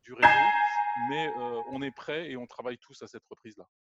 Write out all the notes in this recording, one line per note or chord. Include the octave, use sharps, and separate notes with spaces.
G#5 A#5 G6 G#6 C7 E7